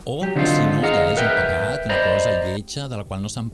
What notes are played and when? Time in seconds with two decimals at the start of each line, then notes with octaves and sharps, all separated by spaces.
0.22 F#3 G4
0.36 D3 B3 C4 D#4 F4 A4
0.83 G#4 D#5 F5 F#5 A#5
1.17 A#4 B4 E5 G5
1.89 C5 D5 D#5 A#5 B5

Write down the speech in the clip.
o, si no, ja és un pecat, una cosa lletja de la qual no se'n